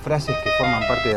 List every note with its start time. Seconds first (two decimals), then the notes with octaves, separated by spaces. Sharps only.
0.28 D#5
0.46 D#5
0.63 F5
0.82 E5